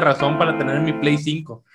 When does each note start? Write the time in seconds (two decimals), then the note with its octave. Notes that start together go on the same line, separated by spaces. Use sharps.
0.20 A3 C4 E4 F4